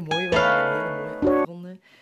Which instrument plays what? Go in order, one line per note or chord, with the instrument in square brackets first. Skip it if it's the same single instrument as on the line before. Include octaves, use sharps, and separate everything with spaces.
[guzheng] G#5
[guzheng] A3 D#4 F5 [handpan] B4 C#5
[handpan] D4 F#4 C#5